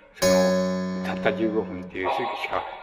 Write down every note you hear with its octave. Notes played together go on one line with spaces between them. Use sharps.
F#2 C#5 G#5